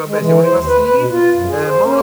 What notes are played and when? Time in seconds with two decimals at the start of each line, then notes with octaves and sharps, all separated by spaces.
0.07 G#3
0.20 E3
0.41 C5
0.55 D#2
0.67 B4
0.82 B4
0.96 B2
1.10 F4
1.34 F#2
1.48 G#4
1.66 C5
1.84 C#4